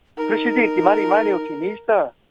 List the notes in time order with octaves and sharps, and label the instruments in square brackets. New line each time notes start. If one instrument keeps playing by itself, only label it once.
[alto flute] D#4 [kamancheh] A#4